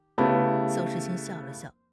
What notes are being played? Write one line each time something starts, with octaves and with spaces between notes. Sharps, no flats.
C#3 A3 B3 E4 G4